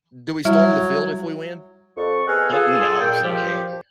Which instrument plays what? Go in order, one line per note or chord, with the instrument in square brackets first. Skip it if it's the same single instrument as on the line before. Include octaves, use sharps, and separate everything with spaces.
[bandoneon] F#3 [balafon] G3 E4 E5
[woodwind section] F2 D5 C#6
B3 G#4 A4 D#5 F5 F#5
F4 G#4 A4
A#2 G5
F3 G4